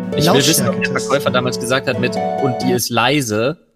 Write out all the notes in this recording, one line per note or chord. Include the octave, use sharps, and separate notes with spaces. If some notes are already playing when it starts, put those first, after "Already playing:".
Already playing: A2 F#3 B3
A4 D5
A4 D5
A2 F#3 A3
A2 F#3 A3
A2 F#3 A3 B4 E5
D5 F#5
D5 F#5
A2 F#3 D5 F#5